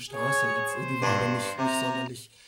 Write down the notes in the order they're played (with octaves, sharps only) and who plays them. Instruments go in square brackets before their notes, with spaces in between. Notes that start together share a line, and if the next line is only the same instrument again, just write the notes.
[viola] G#4 C#5
C5
[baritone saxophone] G2
[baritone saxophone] C3 [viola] A#5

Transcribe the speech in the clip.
Straße jetzt. Also Die war aber nicht, nicht sonderlich.